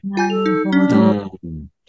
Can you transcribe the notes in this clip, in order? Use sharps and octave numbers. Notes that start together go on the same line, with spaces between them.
F4 G#5 G6
A4 F7
D#4
C#4 D4